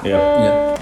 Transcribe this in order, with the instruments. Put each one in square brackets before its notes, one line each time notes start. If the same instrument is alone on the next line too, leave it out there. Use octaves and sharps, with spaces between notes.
[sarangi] D4